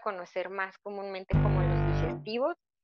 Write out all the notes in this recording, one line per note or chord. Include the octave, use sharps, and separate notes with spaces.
G1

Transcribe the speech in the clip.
conocer más comúnmente como los digestivos,